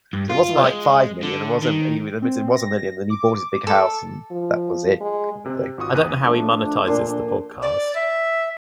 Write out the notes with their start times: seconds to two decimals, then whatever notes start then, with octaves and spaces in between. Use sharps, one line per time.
0.13 G2
0.30 F4
0.64 G#3
1.23 D3
1.63 D#3
2.22 C4
2.56 A#6
3.10 D6
3.67 A4
4.31 F3
5.01 G#3
5.45 C3 C4
5.78 G#1 F4 F#4 C#6 D#6
5.94 E2 E3 F#6 D#7
6.24 F3 A3 D4
6.88 A#2 C6
7.62 D5
7.95 E5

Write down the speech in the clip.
So it wasn't But- like five million. It wasn't. He would admit it was a million. Then he bought his big house, and that was it. Kind of thing. I don't know how he monetizes the podcast.